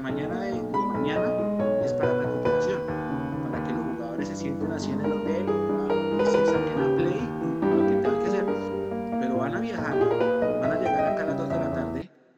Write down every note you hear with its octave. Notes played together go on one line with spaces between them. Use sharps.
B1
A#3
B1
G#3 B5
B1
B1 D#5
G#3
B1 C#5
B2
B2 B4
B1
D#2 B4
D#2
D#2
C#3
D#2
D#2
E3
E3
G2
E3
G1
G#3
G2 A#4
G2
E3 G#4
G2
E3 A#4
G#3
B4
A#4
E3 B4
A#4
D#2
C#3 G4
D#2
D#2
E3
G2 G4
E4
A#3 G4
A#3 G#4
G3
G2 A#4
G3
A#3
A#3
A#2
A#3
B1
G4
A#2 G#4
A#4
A#3 B4
B1 D#5
B1 E5
B1 G5
D#5
G3 E5
C#3
E2 E5
E2